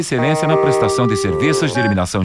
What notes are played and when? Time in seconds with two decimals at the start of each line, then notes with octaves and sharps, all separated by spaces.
0.18 D#3
0.50 G4
1.28 F2
1.75 C#4 G6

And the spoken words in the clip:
e excelência na prestação de serviços de eliminação